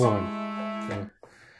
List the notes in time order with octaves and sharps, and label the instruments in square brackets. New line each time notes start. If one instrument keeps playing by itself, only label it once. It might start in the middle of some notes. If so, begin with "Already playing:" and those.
[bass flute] G#3 [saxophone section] A3 E4 [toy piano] G4 D#5 C6